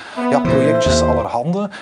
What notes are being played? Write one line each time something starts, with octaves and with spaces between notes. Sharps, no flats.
B3 E5
A#2 E3 E4 A4 C5
D#2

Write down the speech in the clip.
ja, projectjes allerhande.